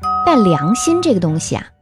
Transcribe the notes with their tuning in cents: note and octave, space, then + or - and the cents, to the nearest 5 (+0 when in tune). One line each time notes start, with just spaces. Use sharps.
F#5 +0 D#6 +25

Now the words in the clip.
但良心这个东西啊，